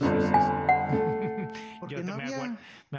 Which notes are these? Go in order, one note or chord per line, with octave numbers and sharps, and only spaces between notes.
G1 F2 D3
G#5
F#5
A3